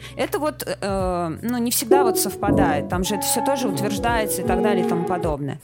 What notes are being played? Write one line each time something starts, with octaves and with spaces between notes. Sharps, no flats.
F#4
G1
C#4 G#5 A5
G#1
D#3 F4 B4
C3 F#3 A#3 F#4 G#4
F3 E4